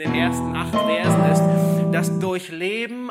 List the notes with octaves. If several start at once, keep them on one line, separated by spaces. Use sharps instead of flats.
E2 B2 E3
A3 D#5 C6
A2 E3 F#3 G3